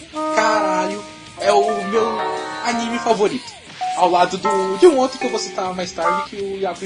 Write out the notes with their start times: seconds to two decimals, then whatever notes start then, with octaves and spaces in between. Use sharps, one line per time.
0.16 D#4
1.37 F3
1.68 D5
1.94 D#3 F#3
2.18 D#3 D#4 F#4 A4
2.67 A#3
2.93 C5
3.81 F#5
4.45 D5 A5 C6 E6 A#6 C7
5.21 F#4 G#4 G5 A6 C#7 D#7
6.04 D5 A5 D6 D#6 F6 C7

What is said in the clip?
caralho, é o meu anime favorito. Ao lado do, de um outro que eu vou citar mais tarde, que o Iago